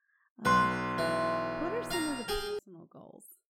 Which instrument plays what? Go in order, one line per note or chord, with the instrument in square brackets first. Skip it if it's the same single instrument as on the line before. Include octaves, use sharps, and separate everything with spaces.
[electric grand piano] B1 C6 [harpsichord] B4
[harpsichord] E3
F5 A#5
G4 G#4